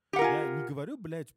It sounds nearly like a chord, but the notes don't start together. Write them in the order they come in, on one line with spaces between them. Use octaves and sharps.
G4 F#5 A#4 F4 G#5